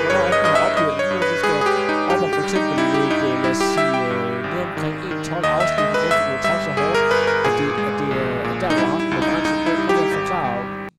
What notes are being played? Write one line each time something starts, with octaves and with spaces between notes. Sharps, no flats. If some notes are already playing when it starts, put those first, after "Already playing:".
Already playing: G1 E3 G#4 A#4 B4
G2 C#5
D#5
G2 D#5
E5
G2 D#5
C#5
G2
B4
G#3 G#4
G#4
G4
G#3
D#4
G2 G4
G4
G3
D#4
G3 E4
G4
G2 D#4
G3 E4
G4
G3 E5
G5
G2
G#1
D#3
D#3
D#2 D#5
E5
G#3 D#5
B4
G1 E5
G3 E5
G1 G#4
A#4
G1 B4
A#4
A#2 G#4
G#3
A#1
A#2
D#4
G3 E4
E4
C#2
D#4
C#2 D#4
E4
G3
G4
G#1
G3